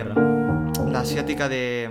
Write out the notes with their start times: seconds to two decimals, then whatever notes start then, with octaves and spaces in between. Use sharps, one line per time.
0.16 D3 A#3 A#4
0.48 D#2
0.79 D2
1.10 D3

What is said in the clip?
zorra. mm, La asiática de...